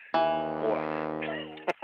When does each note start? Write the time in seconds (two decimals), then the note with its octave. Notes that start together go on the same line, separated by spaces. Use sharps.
0.14 D#2 E3